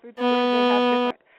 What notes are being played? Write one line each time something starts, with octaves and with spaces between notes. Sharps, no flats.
B3